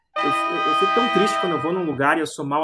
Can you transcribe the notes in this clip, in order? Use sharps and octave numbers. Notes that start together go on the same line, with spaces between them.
E4 D#5 G5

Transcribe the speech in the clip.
eu, eu, eu, fico tão triste quando eu vou num lugar e eu sou mal